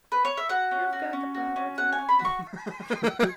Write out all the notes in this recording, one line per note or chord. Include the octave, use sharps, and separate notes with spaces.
B4
C#5
E5
F#4 F#5
C#4
F#4
C#4
F#4
C#4
F#4 F#5
G#5
C#4
B5
F#4
C#6